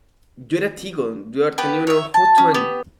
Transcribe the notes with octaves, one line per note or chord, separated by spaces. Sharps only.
B3 G4 B4
C#5 E5
A5
C#4
B3 G4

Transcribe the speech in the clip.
yo era chico, yo había tenido unos 8 años.